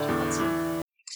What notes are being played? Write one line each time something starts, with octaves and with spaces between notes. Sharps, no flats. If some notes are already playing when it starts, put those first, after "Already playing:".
Already playing: A2 D3 D5
E2
E3